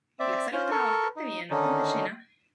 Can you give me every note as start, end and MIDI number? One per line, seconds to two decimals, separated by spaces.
0.20 0.47 60
0.20 0.47 74
0.20 0.47 76
0.53 0.70 61
0.53 0.70 65
0.53 0.70 72
0.71 1.08 69
0.71 1.08 70
0.71 1.08 85
1.16 1.40 63
1.51 2.06 50
1.51 2.06 51
1.51 2.06 61
1.51 2.06 63